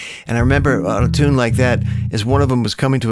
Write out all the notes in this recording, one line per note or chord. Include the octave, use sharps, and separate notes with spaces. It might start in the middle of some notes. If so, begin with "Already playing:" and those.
G#1 F2
E3 C#4
D#2 B2 E3
F2 A#2 D3 G3
E2 G#2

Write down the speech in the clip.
And I remember on a tune like that, as one of them was coming to